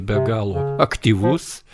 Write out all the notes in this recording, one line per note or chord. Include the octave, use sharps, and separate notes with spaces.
C3
C#3
F3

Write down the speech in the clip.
be galo aktyvus,